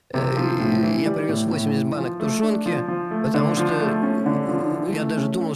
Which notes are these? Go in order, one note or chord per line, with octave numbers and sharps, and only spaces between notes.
C3
F3
A2
E3
G3
A2
A2
E3
F3
A3
D4
F3
F3
A3
D3
F3
A3
C#4
D3
F3
E3
A3
C#4